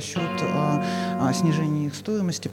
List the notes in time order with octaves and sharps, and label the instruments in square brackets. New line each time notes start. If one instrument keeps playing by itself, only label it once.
[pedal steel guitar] F#3 A#3 F4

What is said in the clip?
счет а, а, снижения их стоимости.